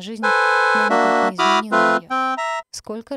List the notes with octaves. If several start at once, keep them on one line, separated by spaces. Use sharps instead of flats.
A4 B4 C5 G#5
A#3 D4 F#4 E5
E4 F#4 B5 D6 D#6 F6
A3 C4 F4 B4
C4 G5
E5 A#5